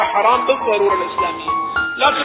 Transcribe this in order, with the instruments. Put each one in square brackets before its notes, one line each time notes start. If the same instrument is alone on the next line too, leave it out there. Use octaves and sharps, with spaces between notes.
[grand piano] A#5
C#6
A#5
C6
C6
C#6
F6
E6